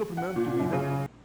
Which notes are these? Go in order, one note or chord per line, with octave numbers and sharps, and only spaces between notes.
F#5
A#2
F#2
C#3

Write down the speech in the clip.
lo primero en tu vida,